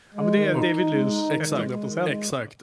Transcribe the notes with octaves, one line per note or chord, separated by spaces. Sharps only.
G#3
D#3
D#4
D#4
G#3
D#4
D#3
G#3
G#3
D#3
G#3